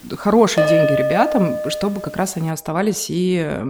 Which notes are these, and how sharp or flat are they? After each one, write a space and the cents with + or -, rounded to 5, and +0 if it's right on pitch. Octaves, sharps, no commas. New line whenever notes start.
D#5 -40